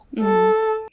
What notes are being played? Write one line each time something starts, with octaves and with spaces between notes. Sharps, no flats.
A4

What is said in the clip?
嗯。